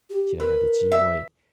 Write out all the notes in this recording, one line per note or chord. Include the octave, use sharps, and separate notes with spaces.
G4
A#4 B4
E5